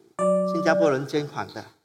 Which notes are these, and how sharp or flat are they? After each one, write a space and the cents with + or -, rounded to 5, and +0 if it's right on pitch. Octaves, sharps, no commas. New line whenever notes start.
F#3 +0 D5 +0